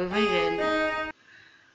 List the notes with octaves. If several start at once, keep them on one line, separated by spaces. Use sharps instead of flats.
G#4
D#4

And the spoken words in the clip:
Evangelho,